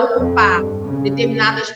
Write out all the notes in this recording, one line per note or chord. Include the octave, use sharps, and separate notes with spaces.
F2
G2
C#3